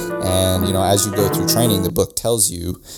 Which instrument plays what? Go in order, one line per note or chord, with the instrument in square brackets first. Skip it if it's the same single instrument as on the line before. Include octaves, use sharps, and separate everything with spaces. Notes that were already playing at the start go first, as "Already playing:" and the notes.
Already playing: [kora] A2 B4 [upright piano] F3
[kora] D4
B3
B3
[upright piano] G#3
[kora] B2 [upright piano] F3
[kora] E4
B3
B2
[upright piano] D3
[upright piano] E3 [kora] A3
[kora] B2
A3